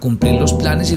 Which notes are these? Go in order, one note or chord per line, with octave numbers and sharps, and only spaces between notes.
E1 D#2 D#3 B4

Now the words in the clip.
cumplir los planes y